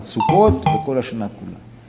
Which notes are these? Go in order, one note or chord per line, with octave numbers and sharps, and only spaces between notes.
A5
D#3 G5
F2
D#3 G5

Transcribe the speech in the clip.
סוכות וכל השנה כולה.